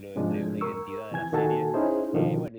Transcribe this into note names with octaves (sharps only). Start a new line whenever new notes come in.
G#2 C3 F3 G#3 D4
A#4 C#6 E6
C3 E3 G#5 G#6
A#2 D#3 F#4 A4 G#5 A5
C#4 D#4 E4 G#4 C5
B2 D3 D#3 F3 F#3